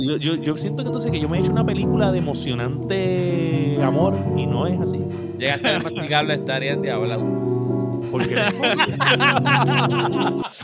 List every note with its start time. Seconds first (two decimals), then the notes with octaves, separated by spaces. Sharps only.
0.12 D3
0.36 A#3 E4
0.61 D3
0.85 A#3 E4
1.08 E2
1.34 D3 F#3 B3
1.57 E2
1.82 D3 F#3 B3
2.06 B2
2.30 A#3 E4
2.55 B2
2.80 A#3 E4
3.04 C#3
3.27 F#3 C#4 E4
3.52 C#3
3.77 F#3 C#4 E4
4.00 G2
4.25 D3 F#3 A#3
4.50 G2
4.74 D3 F#3 A#3
4.98 A#2
5.22 A#3 E4
5.47 A#2
5.71 A#3 E4
5.96 D3
6.21 G3 A#3 E4
6.45 D3
6.68 G3 A#3 E4
6.93 B2
7.18 G3 C#4 E4
7.42 B2
7.67 G3 C#4 E4
7.90 A#2
8.15 F#3 A#3
8.38 A#2
8.63 F#3 A#3
8.87 C#3
9.12 F#3 B3 E4
9.37 C#3
9.60 F#3 B3 E4
9.85 A#2
10.09 G3 C#4 E4